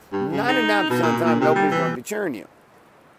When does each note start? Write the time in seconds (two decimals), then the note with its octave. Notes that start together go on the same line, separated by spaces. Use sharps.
0.12 G2
0.32 C#3
0.48 D#4
0.90 B2
1.03 A#2
1.25 A#2
1.41 C3
1.55 G3
1.71 E3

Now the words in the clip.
99% of the time, nobody's going to be cheering you.